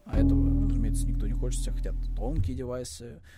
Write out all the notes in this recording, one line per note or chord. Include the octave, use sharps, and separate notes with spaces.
E1 C#4